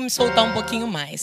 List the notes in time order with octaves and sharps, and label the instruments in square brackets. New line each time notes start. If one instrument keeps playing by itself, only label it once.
[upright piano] D#2 [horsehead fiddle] F#3 F5 [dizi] C5 [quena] A#5